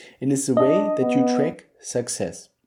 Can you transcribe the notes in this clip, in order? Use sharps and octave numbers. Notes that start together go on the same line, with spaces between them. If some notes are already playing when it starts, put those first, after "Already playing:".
D4 D#5
B3